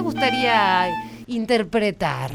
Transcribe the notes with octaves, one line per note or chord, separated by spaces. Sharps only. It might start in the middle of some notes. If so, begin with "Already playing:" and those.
Already playing: A#2 A3 D#4
G5
A5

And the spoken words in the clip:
gustaría interpretar?